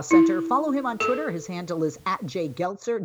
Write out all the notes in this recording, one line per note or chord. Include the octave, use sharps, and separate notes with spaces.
E4
A4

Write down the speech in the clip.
Center. Follow him on Twitter. His handle is at J Geltzer,